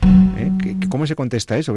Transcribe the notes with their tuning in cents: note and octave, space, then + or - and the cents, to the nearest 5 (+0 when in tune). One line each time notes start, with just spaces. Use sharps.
F#3 +35